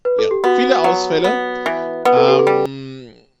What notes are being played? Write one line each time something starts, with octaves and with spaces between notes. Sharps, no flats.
B4
A4
G4
B3 F#4
F#3
B3
E3
B3 B4
A4
G4
A4
G3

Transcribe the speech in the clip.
Ja, viele Ausfälle. Ähm,